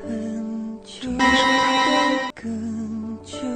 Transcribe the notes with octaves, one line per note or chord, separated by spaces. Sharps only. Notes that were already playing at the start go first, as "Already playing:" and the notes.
C4 B5 A#6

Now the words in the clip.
没什么难的。对，